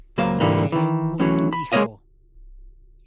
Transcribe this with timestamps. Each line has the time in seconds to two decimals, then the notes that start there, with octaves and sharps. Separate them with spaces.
0.18 C#2 F#3 A#3 C5 F5
0.40 C2 G#2 D3 E3 G3 A#3
0.72 D#3 E3
1.20 E3 F#3 A3 C#4
1.53 B5
1.72 G#3 A#3 A4 C#5 D#5 F5